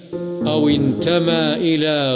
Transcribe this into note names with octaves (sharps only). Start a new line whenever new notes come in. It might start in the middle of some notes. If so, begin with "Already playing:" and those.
F3
A#2
G#2
F3
A#3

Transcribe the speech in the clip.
أو انتمى إلى